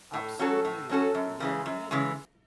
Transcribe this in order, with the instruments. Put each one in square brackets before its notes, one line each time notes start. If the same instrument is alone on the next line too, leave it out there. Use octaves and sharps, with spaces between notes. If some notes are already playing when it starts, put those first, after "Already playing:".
[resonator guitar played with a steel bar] A2
F#3 C#4 F#4 A4
A2
F#3 C#4 F#4 A4
F#2
C#3 E3 G#3
F#2
C#3 E3 G#3